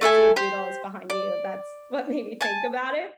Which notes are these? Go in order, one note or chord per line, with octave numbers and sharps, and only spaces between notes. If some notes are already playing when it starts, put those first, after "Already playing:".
A3 E4 A4 G#5
G4 C5
D5
G#5 A5